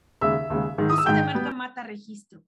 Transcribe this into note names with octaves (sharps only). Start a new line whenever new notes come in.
D#2 C#3 G#3 E5 E6
D#2 C#3 G#3
G#2 D#3 G#3
D#6
E6
G#2 D#3 G#3 G5 G6
G3 B3